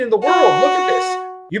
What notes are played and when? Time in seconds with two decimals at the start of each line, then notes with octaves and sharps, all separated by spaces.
0.22 F#4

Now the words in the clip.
in the world. Look at this you